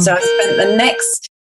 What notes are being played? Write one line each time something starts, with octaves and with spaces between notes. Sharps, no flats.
A#4 G6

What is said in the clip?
so i spent the next